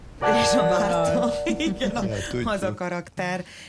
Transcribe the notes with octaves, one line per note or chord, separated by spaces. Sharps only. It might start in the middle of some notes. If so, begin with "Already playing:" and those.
A#4 D5 F#5 A5 F#6 G#6